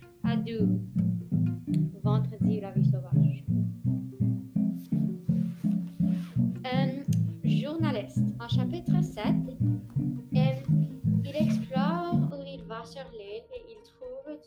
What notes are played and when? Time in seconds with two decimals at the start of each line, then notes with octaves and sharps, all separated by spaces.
0.24 C#3 F3 A3
0.60 A2 F#3 A#3 D4
0.96 A2 F3 G#3
1.32 A2 E3 G3 B3
1.67 D#3 F#3 A#3 D4
2.04 C3 F3 A#3 C#4
2.40 A#2 F#3 A#3 C#4
2.76 C3 D#3 G#3
3.12 C3 D#3 G#3 C#4
3.48 A2 F3 A#3
3.84 B2 G3 C4
4.20 A#2 G3 C4
4.55 F3 G#3 C4
4.92 D3 F3 A3 C#4
5.28 C#3 F3 A3
5.64 F3 G#3 C#4
6.00 F3 G#3 C#4
6.36 B2 F#3 A#3
6.72 D3 F#3 B3
7.08 A2 E3 G3
7.44 D#3 F#3 A3 D4
7.80 B2 G#3 C4
8.16 B2 G#3 C#4
8.51 B2 F#3 B3
8.88 D#3 G#3 C4
9.24 E3 G#3 C4
9.60 A#2 G3 B3 D4
9.96 C#3 F#3 B3 D4
10.32 C3 D#3 G#3 C#4
10.68 D#3 G#3 C#4
11.04 A2 E3 G#3
11.40 C#3 F3 A3
11.76 F3 G#3 C#4
12.12 D3 G3 A#3 C#4